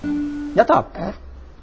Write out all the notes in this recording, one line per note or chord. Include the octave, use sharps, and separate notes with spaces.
D4